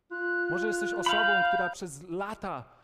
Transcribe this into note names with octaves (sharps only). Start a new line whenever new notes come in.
F4 F#6
F5 B5 G6